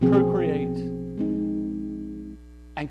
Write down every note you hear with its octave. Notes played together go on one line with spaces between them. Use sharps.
B2 F3 C4 G#4
G#3 C4 D#4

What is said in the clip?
procreate and